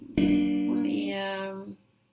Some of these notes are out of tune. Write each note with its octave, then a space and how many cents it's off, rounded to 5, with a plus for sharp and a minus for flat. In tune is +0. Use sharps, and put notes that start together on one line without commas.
G3 -25 A#3 +25 D4 +0